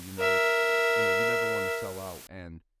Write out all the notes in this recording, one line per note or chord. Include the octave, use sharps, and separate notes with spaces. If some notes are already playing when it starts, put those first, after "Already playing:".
A#4 E5